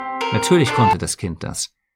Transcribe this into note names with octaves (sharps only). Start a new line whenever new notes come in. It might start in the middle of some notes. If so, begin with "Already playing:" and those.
Already playing: C4 G4
A#4
D4 F4 A4 D5